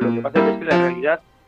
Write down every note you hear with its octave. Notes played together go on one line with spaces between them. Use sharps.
A#2
G3 A#3 E4
F3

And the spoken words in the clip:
Lo que pasa es que la realidad